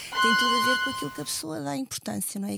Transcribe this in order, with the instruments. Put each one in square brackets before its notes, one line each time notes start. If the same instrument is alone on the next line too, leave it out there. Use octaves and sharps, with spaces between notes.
[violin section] C6 F#6